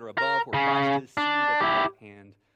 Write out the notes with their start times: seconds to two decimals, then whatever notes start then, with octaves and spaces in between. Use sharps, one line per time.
0.18 A#4
0.54 C#3
1.17 D4
1.60 E4 G4